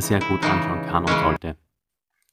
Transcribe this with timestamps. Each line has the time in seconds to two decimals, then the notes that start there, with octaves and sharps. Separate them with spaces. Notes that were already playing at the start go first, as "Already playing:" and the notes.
Already playing: C#3 E3 G#3 D#4
0.21 E4
0.42 C#3 E3 G#3 D#4
1.07 C#3 E3 G#3 C#4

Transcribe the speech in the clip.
sehr gut anschauen kann und sollte.